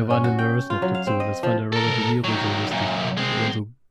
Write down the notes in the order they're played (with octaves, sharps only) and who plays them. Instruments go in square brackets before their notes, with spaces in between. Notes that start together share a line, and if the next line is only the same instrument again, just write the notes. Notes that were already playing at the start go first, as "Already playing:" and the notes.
[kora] C#4
F#4
G5
F4
F#3
F5
C4
D#5
F3
[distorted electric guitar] A4 A#4
D#3 F#3
F#2 A#2
G#3 C4